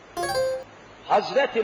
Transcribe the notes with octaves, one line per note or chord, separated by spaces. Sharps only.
F4
C#5
G5
C5